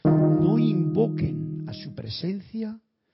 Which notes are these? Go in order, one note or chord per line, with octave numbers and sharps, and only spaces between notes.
D#3 G3 D#4 F4 D#5